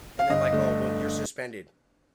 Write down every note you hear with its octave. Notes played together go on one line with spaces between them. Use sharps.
F5
G1 D#5
D3 A3